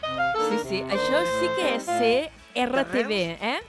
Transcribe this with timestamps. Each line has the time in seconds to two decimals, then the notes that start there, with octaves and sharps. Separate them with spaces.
0.04 C3 D#5
0.19 F5
0.35 D#3 A#3 D4 A4
0.50 A#4
0.64 C3
0.91 D5
0.95 D#3 A#3 D4 C5
1.26 A2
1.57 G3 C4 D#4
1.87 A2 F4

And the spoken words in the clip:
Sí, sí, això Més sí que és ser RTV, eh?